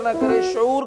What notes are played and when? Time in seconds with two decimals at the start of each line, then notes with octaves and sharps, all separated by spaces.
0.14 E4
0.21 C4
0.29 F#4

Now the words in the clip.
نہ کرے، شعور